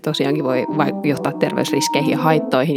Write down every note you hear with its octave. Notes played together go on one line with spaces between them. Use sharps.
E4
F#4
E4
D#4
G3
F#3
E3
F#3
D#4
D#4
C4
B3
A3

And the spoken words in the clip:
tosiaankin voi johtaa terveysriskeihin ja haittoihin